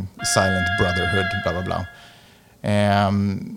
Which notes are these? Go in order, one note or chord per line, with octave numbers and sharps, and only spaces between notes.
F5 G#6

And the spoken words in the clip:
Silent Brotherhood, bla bla bla. Eh,